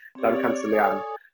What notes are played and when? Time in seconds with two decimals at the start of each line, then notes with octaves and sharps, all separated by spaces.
0.15 C4 G4 C#5 D5
0.73 A4 G#5 D#6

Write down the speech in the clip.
dann kannst du lernen.